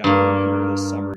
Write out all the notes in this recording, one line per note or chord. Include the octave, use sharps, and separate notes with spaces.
G2 A#3